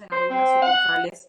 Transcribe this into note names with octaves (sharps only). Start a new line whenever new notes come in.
C5
C4
F#5